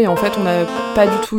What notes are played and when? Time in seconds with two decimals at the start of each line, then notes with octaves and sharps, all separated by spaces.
0.08 A#4
0.16 A3 C5
0.24 A#3
0.33 A3
0.68 C4
0.76 A#3 C5
1.07 A4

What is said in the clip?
Et en fait, on n'a pas du tout